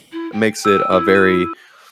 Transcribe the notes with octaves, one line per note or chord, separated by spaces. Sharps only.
E4
G5
E6 D#7
G5
E4
D#7